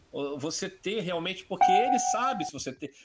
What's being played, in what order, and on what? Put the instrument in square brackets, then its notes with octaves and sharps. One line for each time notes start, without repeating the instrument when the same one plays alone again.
[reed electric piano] F#5 G5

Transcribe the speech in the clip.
Você ter realmente, porque ele sabe se você ter.